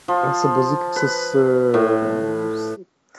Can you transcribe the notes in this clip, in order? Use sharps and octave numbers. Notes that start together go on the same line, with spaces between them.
F3
B4
A2